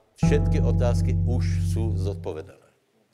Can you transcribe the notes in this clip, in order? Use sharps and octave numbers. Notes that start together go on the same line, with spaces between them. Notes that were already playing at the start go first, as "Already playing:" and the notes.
F#1 E3